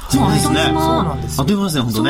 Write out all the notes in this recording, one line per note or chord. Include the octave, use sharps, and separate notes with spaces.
D#2 C3 G4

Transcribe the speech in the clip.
そうですね。そうなんです。あっという間ですね、本当ね。